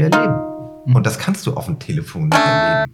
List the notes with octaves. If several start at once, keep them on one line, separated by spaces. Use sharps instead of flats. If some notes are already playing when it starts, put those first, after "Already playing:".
D#4 F4
A3 C#4 D4